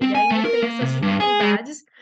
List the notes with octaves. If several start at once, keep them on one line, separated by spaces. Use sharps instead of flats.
C4
G#5
A3
A#4
A#3
C3
G2
G#4
G#3